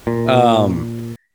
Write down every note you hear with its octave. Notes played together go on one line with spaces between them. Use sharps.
A#2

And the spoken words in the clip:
Um,